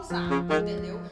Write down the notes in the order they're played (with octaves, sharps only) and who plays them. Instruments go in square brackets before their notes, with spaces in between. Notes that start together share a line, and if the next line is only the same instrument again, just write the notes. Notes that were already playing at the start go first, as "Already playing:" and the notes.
[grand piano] F3
[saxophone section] C#3
[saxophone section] D#3 [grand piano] G#3